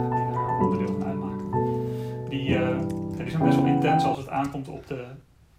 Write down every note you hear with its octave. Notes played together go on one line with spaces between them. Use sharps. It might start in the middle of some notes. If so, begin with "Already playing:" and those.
Already playing: B2 A3 F#5 A5
A5
B5
A5
G2 F#3 A3 B5
B2 A3 A5
G2 E3 G3
C#3 E3 B3 G5
F#5
G5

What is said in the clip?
die daar onderdeel van uitmaken. Die, ja, die zijn best wel intens als het aankomt op de,